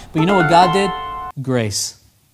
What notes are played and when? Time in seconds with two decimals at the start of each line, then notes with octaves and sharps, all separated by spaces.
0.18 A4
0.29 F5
0.40 F#5
0.51 A5
0.62 C6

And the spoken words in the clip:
But you know what God did? Grace.